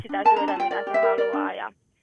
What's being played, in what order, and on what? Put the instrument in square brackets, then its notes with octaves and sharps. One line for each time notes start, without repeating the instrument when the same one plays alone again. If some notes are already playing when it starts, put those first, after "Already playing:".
[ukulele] D4
A#4 A5
A#5
D4
A5
F4 G5
A#4 D5
G4
E5
A#4
A#4 D5
D4